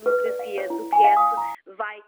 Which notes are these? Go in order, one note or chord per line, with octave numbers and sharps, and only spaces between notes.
B4
D5
F5
C#5
E4
G#5
F5
D#6
A#5